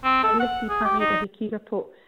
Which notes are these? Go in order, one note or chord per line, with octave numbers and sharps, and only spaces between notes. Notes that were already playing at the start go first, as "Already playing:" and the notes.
C4
A4
F#5
G#4
G4
D#4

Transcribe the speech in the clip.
alle de parametre, vi kigger på,